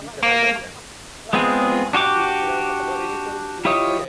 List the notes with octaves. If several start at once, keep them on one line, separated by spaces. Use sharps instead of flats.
A#3
G#3 B3 C4 F4 G#4
D4 F#4 G4 D6
E4 F4 G4 C#5 D#5